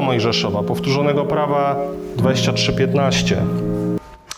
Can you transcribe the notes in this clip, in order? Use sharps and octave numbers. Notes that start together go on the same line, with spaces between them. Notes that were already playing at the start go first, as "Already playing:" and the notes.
Already playing: F3 A#3 F4 G#4
G#3 D4 F#4 A#4
A#2 F3 G#3 B3 F4
F3 A#3 D#4 G#4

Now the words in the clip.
Mojżeszowa, powtórzonego prawa 23:15.